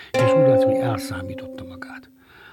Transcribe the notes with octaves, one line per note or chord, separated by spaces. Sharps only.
C4 C#4